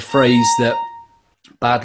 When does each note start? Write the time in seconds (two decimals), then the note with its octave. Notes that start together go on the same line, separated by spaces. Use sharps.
0.10 A#5